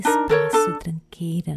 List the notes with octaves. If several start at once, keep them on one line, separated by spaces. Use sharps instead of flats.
D4 D#4 A#4
A4 A#4 C#5
D4 A4